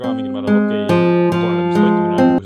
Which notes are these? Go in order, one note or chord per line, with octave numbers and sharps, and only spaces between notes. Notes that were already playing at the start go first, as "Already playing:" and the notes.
C4
G#3
F3
F3
G#3
C4